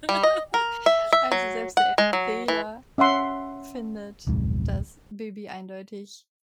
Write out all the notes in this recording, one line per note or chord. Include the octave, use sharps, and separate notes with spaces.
G3
D#5
A#4
E5
E5
F#3
F#5
G#3
F#3
E3
C#4 E5 F#5 C6
D1 B1 F2 G#2